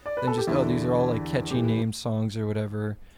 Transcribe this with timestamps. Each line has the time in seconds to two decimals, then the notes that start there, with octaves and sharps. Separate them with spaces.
0.06 D5
0.17 B4
0.27 A4
0.38 G4
0.47 E2 D3 E4
1.50 A2 E3 G4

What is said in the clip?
than just oh these are all like catchy named songs or whatever.